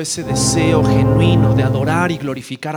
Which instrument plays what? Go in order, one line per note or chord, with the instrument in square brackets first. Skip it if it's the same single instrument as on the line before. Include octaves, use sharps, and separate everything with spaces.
[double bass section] C#2 A2 C3 G#3 C4